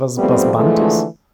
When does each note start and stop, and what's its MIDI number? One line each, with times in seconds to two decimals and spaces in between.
0.17 0.49 44
0.17 0.49 53
0.17 0.49 55
0.17 0.49 57
0.17 0.49 59
0.17 0.49 60
0.54 1.04 50
0.54 1.04 52
0.54 1.04 53
0.54 1.04 56
0.54 1.04 57